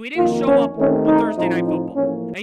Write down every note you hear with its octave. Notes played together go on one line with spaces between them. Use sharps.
F2 D#3 A#3 F4
C#4
D#2 D#3 A3 C4 C#4
D#4
A2 F3 C4 D#4
D#4
A1 A2 F3 A#3 C#4